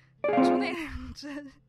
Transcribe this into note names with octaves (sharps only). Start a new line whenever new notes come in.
C4 F4 G#4 D5 F5